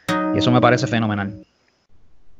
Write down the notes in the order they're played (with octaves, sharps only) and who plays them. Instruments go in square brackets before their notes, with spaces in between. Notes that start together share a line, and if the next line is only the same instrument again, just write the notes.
[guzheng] F#3 D#4 D#5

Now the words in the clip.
Y eso me parece fenomenal.